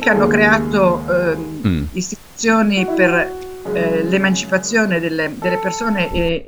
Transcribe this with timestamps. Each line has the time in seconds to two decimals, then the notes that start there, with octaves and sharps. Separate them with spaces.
0.02 A4
0.11 D#2 C#3 G#3 G#4
2.77 F#4
2.88 E4
3.00 F#4
3.65 F#2 C#3 G#3
5.42 A4